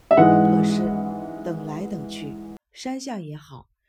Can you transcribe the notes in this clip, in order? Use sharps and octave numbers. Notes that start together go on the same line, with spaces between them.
E5
G#2 E3 G#3 F#5